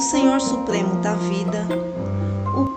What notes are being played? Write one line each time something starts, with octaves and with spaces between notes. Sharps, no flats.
C4
F3
G2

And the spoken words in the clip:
Senhor Supremo da vida, o